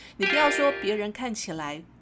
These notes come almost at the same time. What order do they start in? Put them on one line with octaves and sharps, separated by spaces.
G4 G#5 F4 D#5 A#4